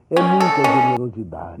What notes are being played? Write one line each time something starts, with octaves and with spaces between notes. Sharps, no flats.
C#4
A4
C#4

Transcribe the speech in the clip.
É muita generosidade.